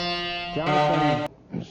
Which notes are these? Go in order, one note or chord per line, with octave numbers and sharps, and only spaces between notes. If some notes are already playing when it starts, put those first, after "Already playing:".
Already playing: F3
D3
D3